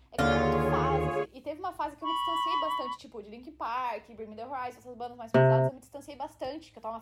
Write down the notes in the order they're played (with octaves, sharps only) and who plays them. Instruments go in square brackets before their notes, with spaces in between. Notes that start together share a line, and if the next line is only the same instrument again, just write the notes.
[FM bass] D#2 [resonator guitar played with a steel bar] D3 [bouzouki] F4 [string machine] G#4 C#5
[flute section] B5 C#6
[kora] C3